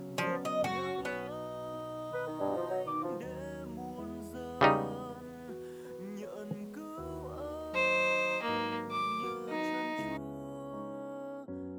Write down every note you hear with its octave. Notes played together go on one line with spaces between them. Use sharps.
F3
D#5
F#4
B3
B4
D#3
G2
F3
F#3
D6
F3
C#3 G3 D#4
C5
A#3
D6
D#4